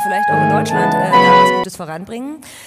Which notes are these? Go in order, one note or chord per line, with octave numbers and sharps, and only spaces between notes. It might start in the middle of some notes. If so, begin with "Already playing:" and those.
Already playing: G#5
G#2 D#3 A3
C#3 E3 G#3 B3 A5
C#3 F#3 B3 B5